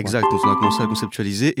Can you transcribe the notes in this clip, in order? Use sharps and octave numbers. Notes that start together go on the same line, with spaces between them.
G4 A5 C6
C4 B5 D6
A3 A5 C6
A3